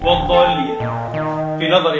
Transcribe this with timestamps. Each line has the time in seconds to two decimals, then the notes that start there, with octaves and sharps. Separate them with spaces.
0.02 D1 G5
0.33 A4
0.80 A#2 D#5
1.14 D#3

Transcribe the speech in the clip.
والضالين. في نظر